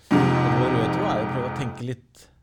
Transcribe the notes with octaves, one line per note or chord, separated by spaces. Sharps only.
F2 G#2 C3 D#3